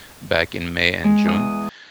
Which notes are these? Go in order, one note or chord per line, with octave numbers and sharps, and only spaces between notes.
G#3
E2 D#6